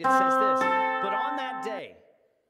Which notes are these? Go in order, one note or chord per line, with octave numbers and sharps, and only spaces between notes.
C4
A4